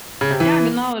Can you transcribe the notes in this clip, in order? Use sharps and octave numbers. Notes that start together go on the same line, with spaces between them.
C#3
C3
E3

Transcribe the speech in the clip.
Ja, genau.